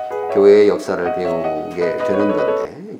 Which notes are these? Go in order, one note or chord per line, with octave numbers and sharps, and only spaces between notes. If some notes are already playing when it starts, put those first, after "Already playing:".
Already playing: D#5 F#5
G#4 B4
F#5
C#5 E5
D#5 F#5
C#5 E5
D#5 F#5
B4 D#5
B4 D#5
C#5
B4 D#5
A4 C#5
B4 D#5
A4 C#5